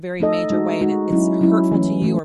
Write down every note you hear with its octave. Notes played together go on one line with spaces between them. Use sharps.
A3 D#4 A4 D#5
G#3 D#4 F#4
G#3 D#4 F#4
F#3 C#4 E4
F#3 C#4 E4
E3 A3 C#4
E3 A3